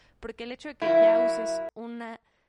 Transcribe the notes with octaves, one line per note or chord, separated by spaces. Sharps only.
F#3 A#3 E4